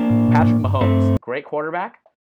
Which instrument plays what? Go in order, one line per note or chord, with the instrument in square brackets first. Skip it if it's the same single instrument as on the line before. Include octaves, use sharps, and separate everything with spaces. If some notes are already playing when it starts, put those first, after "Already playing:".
Already playing: [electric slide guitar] A#3 D4
[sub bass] A2
A#2
G2
A2
G2
[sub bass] G2 [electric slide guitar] A3 C4